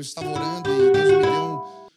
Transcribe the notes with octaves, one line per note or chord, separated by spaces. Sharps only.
F#4
E4
G4
F#4
G4
F#4
E4